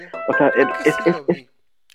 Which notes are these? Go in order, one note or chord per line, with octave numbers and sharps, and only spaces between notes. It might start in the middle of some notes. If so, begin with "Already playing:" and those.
E5
C5
F#5
E5
F#5